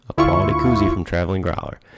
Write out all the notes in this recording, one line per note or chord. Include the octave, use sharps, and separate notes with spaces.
D2 E4 F4 C#6